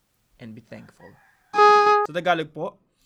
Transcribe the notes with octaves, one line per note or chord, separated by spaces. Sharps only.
G#4